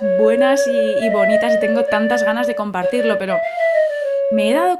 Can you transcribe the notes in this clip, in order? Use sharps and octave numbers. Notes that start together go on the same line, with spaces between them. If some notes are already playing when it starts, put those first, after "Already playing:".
Already playing: C#5
E5
D#5
E5
D#5
D#5
D5
C#5
D5
C#5
C#5
D5
E5
F5
E5
D#5
D5
C#5